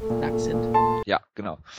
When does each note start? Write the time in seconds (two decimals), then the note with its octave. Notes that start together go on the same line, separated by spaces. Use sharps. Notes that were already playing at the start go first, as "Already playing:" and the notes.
Already playing: A3
0.10 A#2
0.32 A3
0.54 A#2
0.74 A3 A5 C6